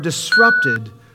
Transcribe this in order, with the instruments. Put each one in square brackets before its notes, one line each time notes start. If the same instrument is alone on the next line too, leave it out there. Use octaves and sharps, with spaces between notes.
[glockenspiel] F#6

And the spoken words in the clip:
disrupted